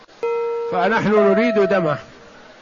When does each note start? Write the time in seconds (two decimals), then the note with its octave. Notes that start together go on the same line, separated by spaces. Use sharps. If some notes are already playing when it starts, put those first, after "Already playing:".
0.23 A#4
1.17 E5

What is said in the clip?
فنحن نريد دمه.